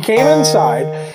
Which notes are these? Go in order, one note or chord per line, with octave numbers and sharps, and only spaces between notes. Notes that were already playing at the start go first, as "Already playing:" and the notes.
D#3 A#5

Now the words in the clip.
came inside.